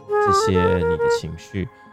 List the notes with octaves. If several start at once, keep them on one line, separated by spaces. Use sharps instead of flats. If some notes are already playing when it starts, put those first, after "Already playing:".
G#4
G4
A4
A4
A#4
A#4
A#4